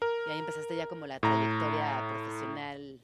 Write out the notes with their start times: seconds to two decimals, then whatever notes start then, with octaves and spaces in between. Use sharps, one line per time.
0.02 A#4
1.23 A2 A#5